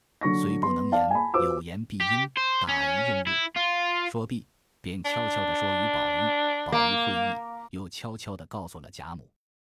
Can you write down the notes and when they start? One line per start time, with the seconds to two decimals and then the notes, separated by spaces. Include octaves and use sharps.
0.21 D3 F#3 C#6 A#6
0.63 B3 C6
0.92 D5 F5 A5
1.11 G#5 A5 B5
1.34 F4 F#4 B4 C5 D6 E6
2.01 G4
2.37 C5
2.69 C#4
3.27 E4
3.56 F4
5.05 D4
6.72 A#3